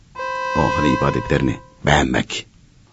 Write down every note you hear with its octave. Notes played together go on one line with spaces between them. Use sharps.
C5 B5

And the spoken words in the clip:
onların ibadetlerini beğenmek.